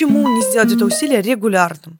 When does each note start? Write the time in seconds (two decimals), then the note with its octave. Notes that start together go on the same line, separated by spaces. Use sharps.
0.10 A3
0.26 B5
0.41 C5
0.64 A#3
0.91 D#5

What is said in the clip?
Почему не сделать это усилие регулярным?